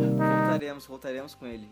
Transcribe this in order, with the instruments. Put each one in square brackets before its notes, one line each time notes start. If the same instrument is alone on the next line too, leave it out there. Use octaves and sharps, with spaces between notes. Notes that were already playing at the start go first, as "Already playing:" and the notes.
Already playing: [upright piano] C3 D#3 G3 A#3
[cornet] D#4